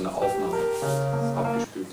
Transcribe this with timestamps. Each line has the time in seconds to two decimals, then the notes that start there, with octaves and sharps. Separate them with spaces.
0.22 G4
0.53 A#4
0.82 C#3
1.13 A#3
1.44 A#3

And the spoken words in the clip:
eine Aufnahme abgespielt.